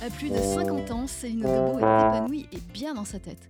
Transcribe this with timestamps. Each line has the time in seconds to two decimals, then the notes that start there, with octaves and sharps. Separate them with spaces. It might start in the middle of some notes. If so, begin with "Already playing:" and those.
0.29 G2
1.43 C3
1.81 A2